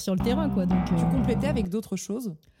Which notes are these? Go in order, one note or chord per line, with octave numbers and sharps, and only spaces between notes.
C2
B1 A2
C#2 C3 F3 G3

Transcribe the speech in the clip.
sur le terrain, quoi. Donc, Tu euh, complétais avec d'autres choses?